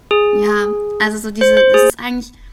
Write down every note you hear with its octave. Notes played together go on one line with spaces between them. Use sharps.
G#4
C5
C5
G#4